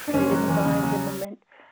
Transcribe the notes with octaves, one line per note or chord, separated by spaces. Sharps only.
D4
F#1 C#4
F#3
E2
C#3
F#3